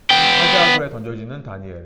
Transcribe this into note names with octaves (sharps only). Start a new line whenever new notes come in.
B3 G5